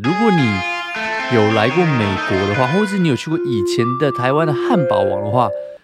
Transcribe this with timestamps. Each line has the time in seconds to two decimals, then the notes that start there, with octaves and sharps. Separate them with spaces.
0.05 G#4
0.39 F4
0.96 A3
1.20 C4
1.52 C#5
1.71 D#3
2.02 A3
2.18 D#4
2.33 F4
2.55 B4
3.32 F4
3.79 D6
4.38 F4
4.72 C5
5.05 D5